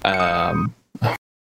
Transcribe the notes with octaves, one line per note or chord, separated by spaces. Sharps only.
G6
C#7
D#6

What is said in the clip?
Um,